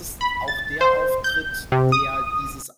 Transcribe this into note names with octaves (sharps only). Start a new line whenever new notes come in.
B5
A6
C5
G6
C3
D#6